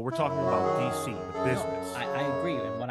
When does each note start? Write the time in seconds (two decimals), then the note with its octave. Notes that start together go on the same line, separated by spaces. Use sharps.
0.11 E4
0.16 F#2
0.29 E4
0.40 F#3
0.46 F#4
0.63 D#3 G#4
0.86 F#2
1.11 F#2
1.33 F#2 A4
1.56 F#2
1.81 F#3
2.03 C#3 C#5
2.27 F#2
2.50 F#2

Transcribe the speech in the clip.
we're talking about DC, the No, business. I, I agree. And what